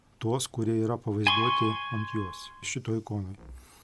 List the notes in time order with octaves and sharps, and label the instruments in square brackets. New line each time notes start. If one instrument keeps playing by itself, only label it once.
[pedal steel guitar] G#5 C6 C#6